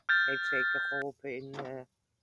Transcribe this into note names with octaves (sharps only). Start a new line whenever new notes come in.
F6 G6 A6